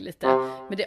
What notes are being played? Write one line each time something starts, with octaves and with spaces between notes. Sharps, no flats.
C3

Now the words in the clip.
lite. Men det